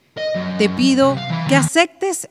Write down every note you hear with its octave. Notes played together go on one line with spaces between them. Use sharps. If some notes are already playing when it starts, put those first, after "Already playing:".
D#5
F#2
C3
F5
E3 B5
D#2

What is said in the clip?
Te pido que aceptes